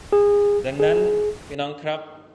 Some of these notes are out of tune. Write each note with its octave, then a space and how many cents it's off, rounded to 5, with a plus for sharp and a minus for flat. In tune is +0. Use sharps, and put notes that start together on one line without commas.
G#4 -25
G#4 +15